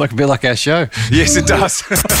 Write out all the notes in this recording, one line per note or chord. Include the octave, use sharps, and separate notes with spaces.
A2
D#2
D4
G4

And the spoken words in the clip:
like a bit like our show. Yes, it does.